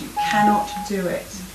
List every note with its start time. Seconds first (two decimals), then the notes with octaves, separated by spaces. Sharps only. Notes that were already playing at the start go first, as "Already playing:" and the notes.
0.16 G#5